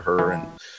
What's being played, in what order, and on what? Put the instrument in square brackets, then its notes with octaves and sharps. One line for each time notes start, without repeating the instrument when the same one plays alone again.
[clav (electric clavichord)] E3